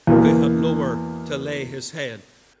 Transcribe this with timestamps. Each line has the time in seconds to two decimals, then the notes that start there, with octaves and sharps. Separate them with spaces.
0.07 E2 B2 A#3